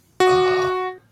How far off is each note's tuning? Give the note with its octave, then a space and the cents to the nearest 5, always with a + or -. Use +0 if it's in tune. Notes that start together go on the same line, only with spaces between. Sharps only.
F#4 -5